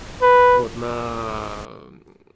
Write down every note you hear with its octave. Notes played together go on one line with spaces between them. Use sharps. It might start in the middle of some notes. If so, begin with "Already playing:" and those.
B4